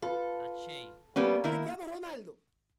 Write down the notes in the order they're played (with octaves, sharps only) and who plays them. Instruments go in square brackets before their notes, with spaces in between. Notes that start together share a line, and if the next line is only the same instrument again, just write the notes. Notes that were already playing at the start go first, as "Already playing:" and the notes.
[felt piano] F4 B4 [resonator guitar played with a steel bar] A4
[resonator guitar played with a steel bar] G3 B3 C#4 [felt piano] A#3 A4
[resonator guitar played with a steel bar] D#3 E4 A#4